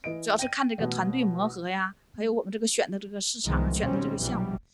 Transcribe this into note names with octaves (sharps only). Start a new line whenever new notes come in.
E3 D#5 D7
G5 A#6 D#7
A1 B2
C2 D#3 F3 G#3 B3
D#2 B2 G3 C4 C#4
A#1 E2 B2 E3 F#3 G3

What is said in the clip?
主要是看这个团队磨合呀，还有我们这个选的这个市场啊，选的这个项目。